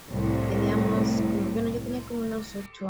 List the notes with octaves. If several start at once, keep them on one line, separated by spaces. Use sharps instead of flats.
C2 A2